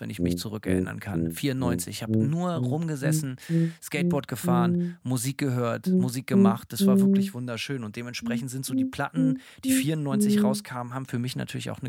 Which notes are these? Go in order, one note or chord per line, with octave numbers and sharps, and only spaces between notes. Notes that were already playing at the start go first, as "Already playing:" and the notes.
F2
F#2
E2
F2
A2
B2
D#3
E3
F3
F3
F#3
G3
G3
A#3
C4
C4
C4
G#3